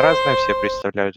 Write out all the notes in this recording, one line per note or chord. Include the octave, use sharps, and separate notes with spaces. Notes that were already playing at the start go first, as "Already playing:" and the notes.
Already playing: C5